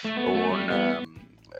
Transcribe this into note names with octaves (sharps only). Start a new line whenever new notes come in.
A3
B3
A3
G3
B3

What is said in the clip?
un, um,